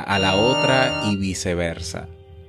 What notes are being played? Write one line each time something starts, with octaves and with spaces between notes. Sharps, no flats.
D#3 D4 D#4 F6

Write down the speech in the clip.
a la otra y viceversa.